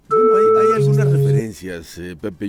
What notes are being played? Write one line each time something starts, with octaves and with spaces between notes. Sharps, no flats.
A4
C#3